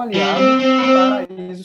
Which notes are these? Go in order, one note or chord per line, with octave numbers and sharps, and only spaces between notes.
G3
C4
C4
B3
C4